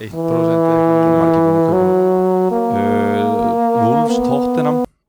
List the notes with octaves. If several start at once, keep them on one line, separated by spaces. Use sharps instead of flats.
E3
F#3
A#3
B3